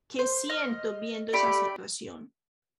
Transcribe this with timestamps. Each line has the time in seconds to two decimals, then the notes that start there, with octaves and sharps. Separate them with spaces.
0.19 C5
0.49 D#5 F6
1.33 A3 G4 D5 B5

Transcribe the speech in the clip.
qué siento viendo esa situación,